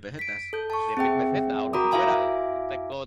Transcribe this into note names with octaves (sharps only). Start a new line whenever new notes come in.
B6 D7
A4 G6
A5 C#6
C4 G#4 E5 G5
F#4 A#4 A#5 B5 D6 D#6
E4 F#4 E5 F5 G#5 D6